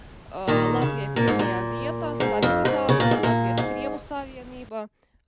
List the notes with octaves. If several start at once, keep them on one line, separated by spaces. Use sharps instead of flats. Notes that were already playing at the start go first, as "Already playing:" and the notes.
A#2 D#3
C#3
A#2
G#2
A#2
G#2
F2
G#2
C#3
A#2
G#2
A#2
G#2